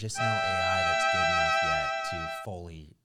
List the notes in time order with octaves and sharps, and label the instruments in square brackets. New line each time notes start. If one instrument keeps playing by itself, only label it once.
[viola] E5 G5